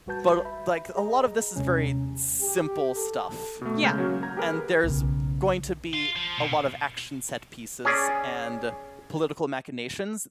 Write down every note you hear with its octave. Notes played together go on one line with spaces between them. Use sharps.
A1 G3 F#4 B4 A5 G6
E5 B5
G#4 D#5 A#5
D#2 C3 G#3 C#4
G4
A4
B2 A3
C#3 G#3 F6 G6
F#3 A#3 C#4 F#4
A#5 G#6
G4 G#4 A#4 B4
B1 C#3
F4
F3
B2
C#4 G#4 D5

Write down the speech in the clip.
but like a lot of this is very simple stuff. Yeah. And there's going to be a lot of action set pieces and political machinations.